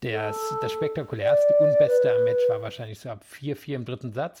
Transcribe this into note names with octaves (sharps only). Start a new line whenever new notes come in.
A4
D5
B4